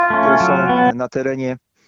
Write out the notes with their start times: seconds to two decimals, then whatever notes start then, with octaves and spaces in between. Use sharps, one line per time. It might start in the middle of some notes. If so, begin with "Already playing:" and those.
Already playing: F4
0.10 A3 C#4
0.40 F#3
0.69 B3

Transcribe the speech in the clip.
które są na terenie